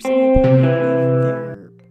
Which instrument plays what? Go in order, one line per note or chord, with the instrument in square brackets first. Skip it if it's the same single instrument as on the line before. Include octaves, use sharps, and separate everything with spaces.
[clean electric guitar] C4
[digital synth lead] C3
[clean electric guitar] E3